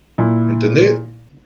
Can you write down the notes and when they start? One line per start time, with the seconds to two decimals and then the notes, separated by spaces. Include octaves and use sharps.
0.18 A#2 E4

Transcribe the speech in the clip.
¿Entendés?